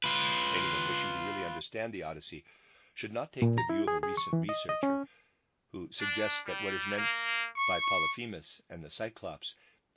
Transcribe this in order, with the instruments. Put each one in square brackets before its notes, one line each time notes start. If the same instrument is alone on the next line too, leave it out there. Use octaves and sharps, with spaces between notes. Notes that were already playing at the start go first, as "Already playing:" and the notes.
[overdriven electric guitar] F4 B4
[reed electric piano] A#2
A#5
E4
G#4
G#4
C#6
E3
D#5
D#5
C#4
[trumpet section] D4
G3
A#3
C#6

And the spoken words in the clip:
Anyone wishing to really understand the Odyssey should not take the view of a recent researcher who suggests that what is meant by Polyphemus and the Cyclops